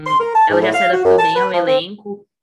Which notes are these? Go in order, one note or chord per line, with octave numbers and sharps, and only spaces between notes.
C6
A#4
A5
G#2
A2
F5
F#4
F#2
A5
B4
F3
C4